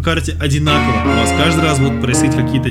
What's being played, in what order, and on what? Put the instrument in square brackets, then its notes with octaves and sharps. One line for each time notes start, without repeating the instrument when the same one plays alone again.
[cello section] A#3 D4 F#4
[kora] C#3 [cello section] F3 F5
[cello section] A#2
[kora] D#3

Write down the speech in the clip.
карте одинаково. У вас каждый раз будут происходить какие-то